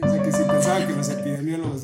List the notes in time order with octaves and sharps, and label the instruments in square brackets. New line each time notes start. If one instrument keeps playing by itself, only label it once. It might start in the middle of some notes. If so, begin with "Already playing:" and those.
[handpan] D3 G3 B3 [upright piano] D5
[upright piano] C#5
D5
D5
D5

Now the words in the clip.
Sí, o sea que si pensaba que los epidemiólogos